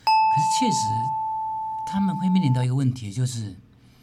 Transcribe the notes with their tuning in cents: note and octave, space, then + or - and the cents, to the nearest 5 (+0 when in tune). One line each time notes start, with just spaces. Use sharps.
A5 -5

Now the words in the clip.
可是确实他们会面临到一个问题，就是